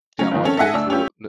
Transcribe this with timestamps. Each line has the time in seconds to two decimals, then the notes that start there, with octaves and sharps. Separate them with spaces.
0.19 F#3 C#4
0.31 G2 D#3 F3
0.44 C4 C#4 A4
0.57 A4 D#5 E5 F#5 G#5
0.73 D2 D4 E6
0.90 C#4 F4 G4